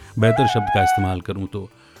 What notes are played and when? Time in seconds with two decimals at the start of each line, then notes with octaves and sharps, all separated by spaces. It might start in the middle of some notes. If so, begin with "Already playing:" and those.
0.22 E5
0.37 G#5
0.49 F#5
0.66 G#5
0.76 F#5